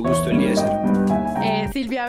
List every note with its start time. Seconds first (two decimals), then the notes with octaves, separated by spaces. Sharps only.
0.04 E2 C#5 E5
0.31 D#3 G3 A#3 C#4
0.57 G#1 D#5 G5
0.84 G2 G3 B3
1.10 D#2 E5 G#5
1.25 G#5
1.35 C#3 G3 G5 A#5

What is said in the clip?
gusto, Eliezer. Eh, Silvia